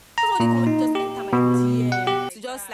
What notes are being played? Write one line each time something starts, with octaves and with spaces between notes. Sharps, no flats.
A#5
A#2
D#4
G4
B2
F#5
G4